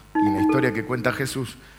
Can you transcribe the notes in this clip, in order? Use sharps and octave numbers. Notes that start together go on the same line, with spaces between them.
D#4
G5
D#4
A4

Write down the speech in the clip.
y en la historia que cuenta Jesús,